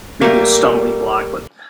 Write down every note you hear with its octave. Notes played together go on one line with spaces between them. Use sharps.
G3 A3 A#3